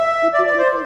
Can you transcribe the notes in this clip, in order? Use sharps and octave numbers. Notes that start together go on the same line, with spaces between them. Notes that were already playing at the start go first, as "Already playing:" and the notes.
Already playing: E5
D5
D5
C5